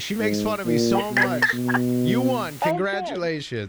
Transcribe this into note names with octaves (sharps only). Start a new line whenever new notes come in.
G#2
A#2
B2
B2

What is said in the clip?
She makes fun of me so much. You won. Oh, Congratulations.